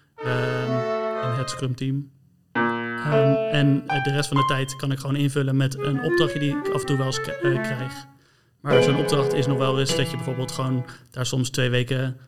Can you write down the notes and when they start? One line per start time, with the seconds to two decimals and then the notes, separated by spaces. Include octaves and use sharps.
0.19 D#4 G#4 A4
0.61 A3 F#4 E5
1.15 C5 D#5
2.55 A#2
3.12 A3
3.90 G5
4.36 C6
5.77 G#4
5.92 B3
6.07 F4
6.25 C#5
6.50 D4
6.63 G4
6.83 C4
7.12 A4
7.28 C#5
7.40 F4
7.53 A3
7.77 C#4
8.70 E3 G#3 B3 C5 D7 F#7
9.89 E3 F7